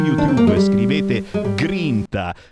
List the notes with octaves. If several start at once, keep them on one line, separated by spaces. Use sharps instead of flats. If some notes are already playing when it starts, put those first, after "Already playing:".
Already playing: D#3
D4
C4
A#3
G#3
G3
G#3
G3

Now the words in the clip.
YouTube, scrivete Grinta